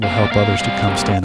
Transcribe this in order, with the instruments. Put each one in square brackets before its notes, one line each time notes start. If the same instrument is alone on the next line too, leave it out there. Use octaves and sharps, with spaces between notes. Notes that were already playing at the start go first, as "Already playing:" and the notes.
[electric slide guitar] C3 A#3 F5
D5
C3 A#3 F5
C3 G3 F5
C3 G3 A#3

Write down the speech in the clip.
will help others to come stand